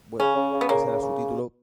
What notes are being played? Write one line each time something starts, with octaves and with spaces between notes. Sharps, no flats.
C#3 C#4
C#3
C#3
B3
C#3 A#3
C#3
C#3